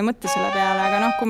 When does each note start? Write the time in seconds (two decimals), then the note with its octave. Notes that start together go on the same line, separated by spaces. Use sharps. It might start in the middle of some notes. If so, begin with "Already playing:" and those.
0.25 C#5 G#5
0.53 D5 G5
0.81 D#5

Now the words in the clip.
ei mõtle selle peale, aga noh, kui